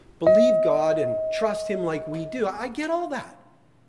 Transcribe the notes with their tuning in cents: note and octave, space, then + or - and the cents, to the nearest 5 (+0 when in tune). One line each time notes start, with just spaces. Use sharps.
D#5 +30